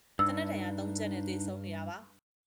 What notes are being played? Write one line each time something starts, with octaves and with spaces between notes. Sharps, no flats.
G2 D4 D#4 E6